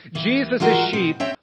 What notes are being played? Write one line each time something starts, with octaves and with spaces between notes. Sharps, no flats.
D#2 E3
E3 G#3 F4 F#4 A#4
B2 C4
C4 C#5 E5 G5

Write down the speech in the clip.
Jesus' sheep